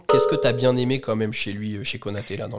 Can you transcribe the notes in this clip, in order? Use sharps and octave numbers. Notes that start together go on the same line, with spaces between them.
G#4 A4 B4 D5 A#5 D#6